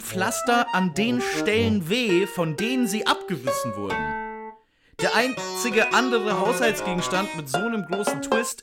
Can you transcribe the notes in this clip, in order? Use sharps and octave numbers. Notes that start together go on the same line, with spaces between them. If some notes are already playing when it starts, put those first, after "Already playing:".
A2
E5
C4
A#5
C#3
B2
G4
D#3
G2
A#4
G4
C#5
A3
A4
D#5
F#3
B3
F#4
F#3
F3
D4
G#2
B2
D#4
F5
F5
C#4
C5